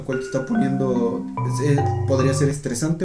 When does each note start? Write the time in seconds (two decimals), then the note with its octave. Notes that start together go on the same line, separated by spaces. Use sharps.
0.13 G4
0.55 G3
0.96 C4
1.37 B2
1.78 G2
2.19 D3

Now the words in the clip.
cual te está poniendo, eh, podría ser estresante,